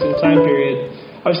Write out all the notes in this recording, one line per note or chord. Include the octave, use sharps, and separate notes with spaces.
C5
D5
D4
B4